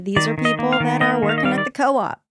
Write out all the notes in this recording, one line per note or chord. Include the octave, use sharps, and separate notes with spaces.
D#3 D5
D#3
D#5
A#3
F5
D#3
A#3 D#5
D#3
F5
D#5
G3 F5
D5